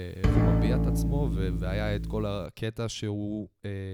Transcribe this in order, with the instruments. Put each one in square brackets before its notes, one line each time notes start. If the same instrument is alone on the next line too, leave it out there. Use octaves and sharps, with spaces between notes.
[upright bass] A1 D3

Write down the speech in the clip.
איך הוא מביע את עצמו, ו- והיה את כל הקטע שהוא אה,